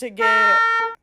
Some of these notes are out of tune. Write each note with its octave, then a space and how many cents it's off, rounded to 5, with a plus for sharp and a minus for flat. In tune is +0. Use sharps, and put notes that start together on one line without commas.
A#4 -35